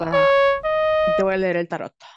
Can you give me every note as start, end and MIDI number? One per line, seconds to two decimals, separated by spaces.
0.13 0.57 73
0.65 1.20 75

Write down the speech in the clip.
para, te voy a leer el tarot.